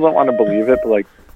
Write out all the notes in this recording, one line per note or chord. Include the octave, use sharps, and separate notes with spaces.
D#5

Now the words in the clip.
don't want to believe it, but like,